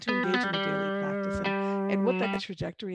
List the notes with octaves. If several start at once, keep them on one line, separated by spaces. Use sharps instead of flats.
B3
G3
B3
G3
G3
G3
F#3
G3